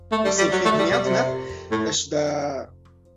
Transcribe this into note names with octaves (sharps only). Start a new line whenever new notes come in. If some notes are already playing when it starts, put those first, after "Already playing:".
A3
G3
G3
F#3
A3
G3
G3
C3
A2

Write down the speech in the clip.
do sem fermento, né? Das, da,